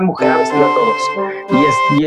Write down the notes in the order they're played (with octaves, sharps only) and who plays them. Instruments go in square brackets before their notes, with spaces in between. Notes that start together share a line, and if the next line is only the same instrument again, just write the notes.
[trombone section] C3 [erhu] A4
[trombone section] D3 [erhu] C5
[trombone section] G3
[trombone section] G3 [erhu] C5